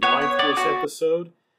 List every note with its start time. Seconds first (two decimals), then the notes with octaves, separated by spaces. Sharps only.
0.03 B3 C#5
0.21 C#5
0.39 B3 D5
0.57 F#4